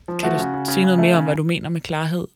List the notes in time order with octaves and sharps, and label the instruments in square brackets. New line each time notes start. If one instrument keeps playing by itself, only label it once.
[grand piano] F3
A3 F#4
C#3
C#3
C#3
C#3
A3
C#3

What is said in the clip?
Kan du sige noget mere om, hvad du mener med klarhed?